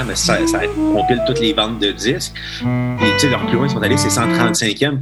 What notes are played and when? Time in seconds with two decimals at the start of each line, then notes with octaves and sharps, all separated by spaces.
0.24 F3
0.38 E4
0.60 G#4
0.75 D#4
0.97 F#5
1.17 E5
1.33 A#4
2.61 B2
2.99 G2 B4
3.40 F#3 A3
3.81 G2 D4
4.21 F3 E4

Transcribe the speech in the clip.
mais ça, ça compile toutes les ventes de disques. Puis, tu sais, leur plus loin, ils sont allés, c'est 135e.